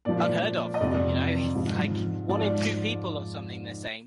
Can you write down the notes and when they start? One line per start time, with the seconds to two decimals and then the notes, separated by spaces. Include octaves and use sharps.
0.05 A#2 F3 D5
0.74 D#5
0.80 F2 C3 F3 D5
1.54 G#2 F3
2.29 G#2 F3 D5